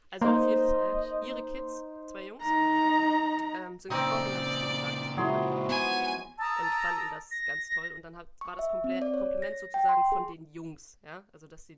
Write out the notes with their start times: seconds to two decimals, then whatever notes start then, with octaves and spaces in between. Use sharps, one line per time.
0.22 A#3 D#4 C5 D#5
2.42 D#4 A#5
3.90 A#2 C#3 C4 D#4 D5 D#6
5.17 F3 F#3 G#3 E4 G#4 C6
5.69 B3 F#5 G#5 B5
6.39 A5 A#5 D#6 E6
7.31 A#6
8.41 C#6
8.59 E5
8.84 C4
9.02 D5
9.14 C#5
9.42 A#6
9.74 G5
9.89 C6
10.12 G#4